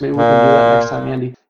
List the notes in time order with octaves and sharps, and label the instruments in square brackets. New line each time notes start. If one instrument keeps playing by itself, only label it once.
[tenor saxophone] A#2